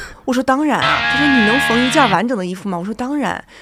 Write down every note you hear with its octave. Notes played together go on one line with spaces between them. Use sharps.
D#3 A#3 E5
G#5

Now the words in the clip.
我说：“当然啊。”他说：“你能缝一件完整的衣服吗？”我说：“当然，